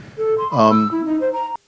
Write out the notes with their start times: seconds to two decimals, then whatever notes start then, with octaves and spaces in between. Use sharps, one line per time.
0.18 A4
0.38 C6
0.51 B5
0.70 E6
0.91 E4
1.05 D#4
1.21 C5
1.33 A#5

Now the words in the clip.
Um,